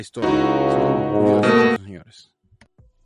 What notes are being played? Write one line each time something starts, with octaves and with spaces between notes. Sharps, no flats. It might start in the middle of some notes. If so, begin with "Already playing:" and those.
C#2 D#4 E4 F#4
G#2
B2 A3 A#3